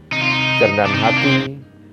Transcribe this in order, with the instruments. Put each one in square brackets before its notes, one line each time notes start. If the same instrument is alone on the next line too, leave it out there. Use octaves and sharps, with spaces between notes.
[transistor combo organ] C3 D#3 [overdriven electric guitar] D#4
[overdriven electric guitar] F4
D#4
[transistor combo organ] C3 D#3 [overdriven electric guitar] D4
[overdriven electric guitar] D#4
D4
A#3
C4